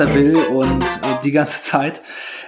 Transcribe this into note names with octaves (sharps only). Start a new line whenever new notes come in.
C#2 D#3 G3 A3 B4 C7
B4 C#5 A5 C#6
B1 F3 A#5 D#6 D#7
F4 A5 D6 G6 A6 B6
D#5 E5 G#5 A#5 C6 D6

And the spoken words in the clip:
er will und äh, die ganze Zeit.